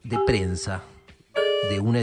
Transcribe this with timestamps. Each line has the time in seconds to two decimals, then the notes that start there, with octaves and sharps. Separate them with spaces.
0.13 G4 G#5
1.36 G#4 A4 D5 D#5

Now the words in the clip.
de prensa de una